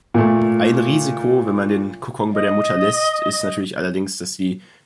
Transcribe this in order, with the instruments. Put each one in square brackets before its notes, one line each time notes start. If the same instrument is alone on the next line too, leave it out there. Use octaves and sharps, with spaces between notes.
[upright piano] A#2 A3
[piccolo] D#5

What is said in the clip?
Ein Risiko, wenn man den Kokon bei der Mutter lässt, ist natürlich allerdings, dass sie